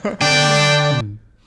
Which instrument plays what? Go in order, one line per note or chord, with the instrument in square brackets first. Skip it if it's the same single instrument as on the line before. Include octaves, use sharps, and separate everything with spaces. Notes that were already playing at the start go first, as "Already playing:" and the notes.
[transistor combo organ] D3 D5 [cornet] D4 [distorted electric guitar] G5